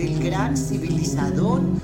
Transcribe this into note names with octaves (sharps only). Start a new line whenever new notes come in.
D#3
C3
C3
C3
C3
F2
C#3
F#2
E3